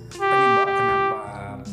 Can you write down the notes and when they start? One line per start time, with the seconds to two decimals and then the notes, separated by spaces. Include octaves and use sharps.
0.21 G4
0.66 G4